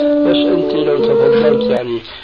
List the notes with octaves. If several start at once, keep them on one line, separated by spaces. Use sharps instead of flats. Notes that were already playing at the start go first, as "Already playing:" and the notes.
Already playing: D4 D5
F#4
A4
A3 A#4
A#4
B4
A3
B4